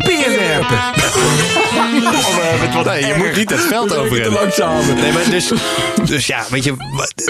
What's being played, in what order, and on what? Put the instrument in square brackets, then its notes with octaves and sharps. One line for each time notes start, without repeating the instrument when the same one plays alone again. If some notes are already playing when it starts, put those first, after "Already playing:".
[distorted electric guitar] F5
A#4
B3
D#5
B2
A3
A4
A#3
D#5
B2
[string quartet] G#3
A4 D5 D#5
E2 B3 D#4 F4 G#5 G#6
E4 F4 G#4 C5 E5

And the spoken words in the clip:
Peerwerpen. Nee, je moet niet het veld over te langzaam. Nee, maar dus, dus ja, weet je,